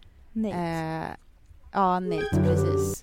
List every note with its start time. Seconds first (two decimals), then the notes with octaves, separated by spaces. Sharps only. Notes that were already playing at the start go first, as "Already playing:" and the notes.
2.05 G#4
2.18 G5 G#6
2.32 F#2 D3 F#3 E4
2.44 B4
2.56 G4